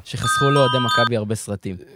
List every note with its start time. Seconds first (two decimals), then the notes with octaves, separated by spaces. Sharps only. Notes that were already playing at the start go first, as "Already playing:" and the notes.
0.24 D#6 G6
0.56 B5 G7
0.89 D#6 G6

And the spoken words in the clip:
שחסכו לאוהדי מכבי הרבה סרטים.